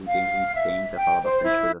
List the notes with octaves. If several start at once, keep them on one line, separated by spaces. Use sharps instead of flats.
F5
E5
G5
C5
E4